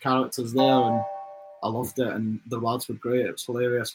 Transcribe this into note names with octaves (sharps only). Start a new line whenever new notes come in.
D5 E5 G5 A#5 C#6